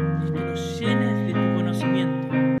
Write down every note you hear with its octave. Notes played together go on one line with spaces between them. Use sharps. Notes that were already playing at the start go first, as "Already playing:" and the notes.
Already playing: F2 D#3 A#3
F2 D#3 A#3
A#2 G#3 C4 D#4
A#2 G#3 C4 D#4
C3 D#3 C4 D#4
C3 D#3 C4 D#4